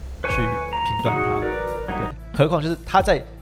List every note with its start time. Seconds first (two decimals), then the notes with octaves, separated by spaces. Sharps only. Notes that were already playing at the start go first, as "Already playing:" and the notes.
0.24 B4 C#5 G#5
0.73 A#5
1.06 F#3 D#4 F#4 G#4
1.42 A#4 B4 D5
1.88 F#3 G3 D#4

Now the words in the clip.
去评断他。对，何况就是他在